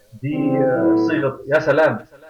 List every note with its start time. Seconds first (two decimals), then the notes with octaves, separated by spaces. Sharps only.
0.31 C#3 E3 G3 C4
0.74 A2 F#3 B3 E4